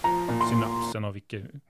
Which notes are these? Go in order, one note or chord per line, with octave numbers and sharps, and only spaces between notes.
F3 A#5
A#2
C6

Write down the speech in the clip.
synapsen av vilka